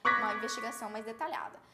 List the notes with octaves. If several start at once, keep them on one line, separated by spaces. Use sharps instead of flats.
C#6 D6 F#6 G#6 A#6 B6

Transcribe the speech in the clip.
uma investigação mais detalhada.